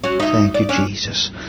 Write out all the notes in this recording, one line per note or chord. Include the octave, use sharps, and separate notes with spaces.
C#4 F#4
D#4 E5
D5
C#4 D4